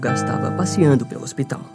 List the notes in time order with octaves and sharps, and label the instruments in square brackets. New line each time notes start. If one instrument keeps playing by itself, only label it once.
[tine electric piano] G#2 D#3 G5 E6 A6